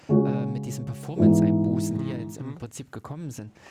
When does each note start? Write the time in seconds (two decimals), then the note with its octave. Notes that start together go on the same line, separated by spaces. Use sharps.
0.09 C#3 G#3 C#4 F#4
1.16 G#2 E3 B3 D#4 F#4